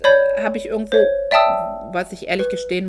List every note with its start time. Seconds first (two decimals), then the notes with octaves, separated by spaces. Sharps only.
0.04 C#5 D5 B5 G6
0.92 C5 C#5
1.31 D5 E5 G5 A5 D#6 E6
2.39 B4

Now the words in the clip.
äh, habe ich irgendwo, was ich ehrlich gestehen